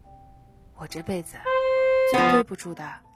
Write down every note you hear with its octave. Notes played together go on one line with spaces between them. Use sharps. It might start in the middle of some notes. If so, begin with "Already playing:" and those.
C5
F3 B3